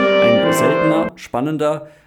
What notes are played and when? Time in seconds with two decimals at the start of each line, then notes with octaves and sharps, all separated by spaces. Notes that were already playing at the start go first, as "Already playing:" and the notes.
Already playing: G3 C4 G4 A#4 D5
0.43 E3 A3 D4 C5